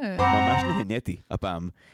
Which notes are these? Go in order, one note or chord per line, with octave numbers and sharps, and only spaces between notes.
F#2 C4 C5 F#5 A#5 B5 D6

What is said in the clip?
ממש נהניתי הפעם.